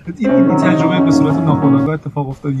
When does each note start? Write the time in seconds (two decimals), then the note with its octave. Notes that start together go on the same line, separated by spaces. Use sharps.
0.24 C4
0.29 C3 C#4
0.46 D#3 F#3
0.62 C3 D#4
0.79 D#3 F#3
0.96 F#2 C#4
1.12 D#3 F#3 A#3
1.29 F#2
1.46 D#3 F#3 A#3
1.62 A#2 C#4